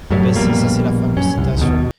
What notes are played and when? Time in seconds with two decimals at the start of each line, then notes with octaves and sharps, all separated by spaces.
0.10 F#2 A2 F#3 G3
0.36 A#1 B2 G3 A#3
1.17 F#2 C#4
1.38 C2
1.57 D#2 B2